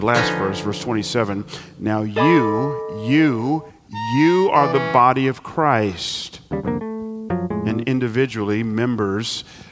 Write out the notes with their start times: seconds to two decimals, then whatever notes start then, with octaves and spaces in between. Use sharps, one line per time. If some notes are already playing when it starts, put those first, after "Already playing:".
0.14 D3 F3 B3 C#4 D#4
2.16 A4 D#5 G#5 B5 D6
3.94 A#5
4.55 E3 D5
4.74 C#4
6.51 D#2 C#3 G3
6.63 C2 F2 D3 A#3
6.81 A3
7.30 F#2 F3 F#3
7.50 F2 A2 G#3
7.70 A#2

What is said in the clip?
Last verse, verse 27. Now you, you, you are the body of Christ, and individually members